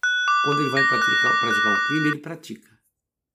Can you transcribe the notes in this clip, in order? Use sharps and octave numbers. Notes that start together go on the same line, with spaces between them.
F#6
D6
D6
A#6
F#6
D6
F#6
D6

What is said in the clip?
quando ele vai praticar, praticar um crime, ele pratica.